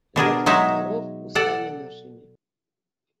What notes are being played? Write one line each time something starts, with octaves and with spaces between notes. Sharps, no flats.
B2 D4 G#4 A#4
F#3 G#3 D#4 E5
A4 D5 F#5